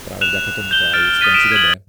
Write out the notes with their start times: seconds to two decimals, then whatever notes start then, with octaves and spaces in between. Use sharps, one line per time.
0.21 F#6 E7 F7
0.71 G6 G7
0.94 F6 A6 D7
1.21 D#6 F6 A6 B6 D#7
1.34 B6 D7 E7
1.52 G#6 F#7